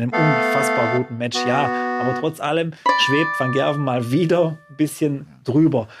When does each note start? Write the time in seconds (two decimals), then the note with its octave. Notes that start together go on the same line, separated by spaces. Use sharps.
0.13 A3 B3 A4 F5
1.34 B3 F#4
2.86 D5 B5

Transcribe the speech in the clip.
einem unfassbar guten Match. Ja, aber trotz allem schwebt Van Gerven mal wieder ein bisschen drüber.